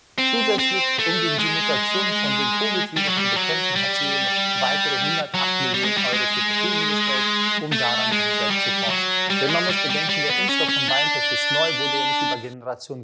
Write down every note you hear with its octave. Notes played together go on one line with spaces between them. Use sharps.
C4
C4
A3
G#3
G3
F#3
G3
F#3
G3
F#3
G3
G#3
G3
G#3
A3
G#3
G3
F#3
G3
G#3
G3
G3
G3
B3
C#4
C#4
D4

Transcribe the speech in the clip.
Zusätzlich, um gegen die Mutation von dem Covid-Virus zu bekämpfen, hat die EU noch weitere 108 Millionen Euro zur Verfügung gestellt, um daran komplett zu forschen. Denn man muss bedenken, der Impfstoff von BioNTech ist neu, wurde ja nicht über Generationen